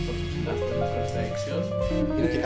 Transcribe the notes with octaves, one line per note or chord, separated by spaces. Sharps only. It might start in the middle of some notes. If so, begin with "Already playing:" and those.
Already playing: F2 D3 F3 F4
F2
D3 F3
A#4
F2 G#4
C5
C3 F3 D5
F5
F2
C3 F3
G#2 D5
F3 C5
G#2 D5
C5
F3 D#4
D4
F2 D#4